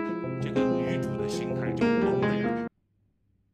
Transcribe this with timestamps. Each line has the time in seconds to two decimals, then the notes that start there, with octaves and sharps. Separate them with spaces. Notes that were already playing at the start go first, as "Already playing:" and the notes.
Already playing: G#3 E4
0.09 F3
0.24 C3
0.40 C#2
0.56 G#3 C4
0.71 F3
0.87 C3
1.03 C#2
1.18 G#3
1.33 F3
1.50 C3
1.65 E2
1.81 G#3 A#3
1.97 F3 G3
2.12 C3
2.22 G#3
2.29 E2
2.44 A#3 F4